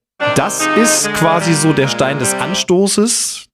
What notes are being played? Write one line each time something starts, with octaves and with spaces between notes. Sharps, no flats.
C3 D#3 G3 D4
C3 F3 G#3 D#4
D3 G#3
A#2 G3
A#2 G#3
C3 G3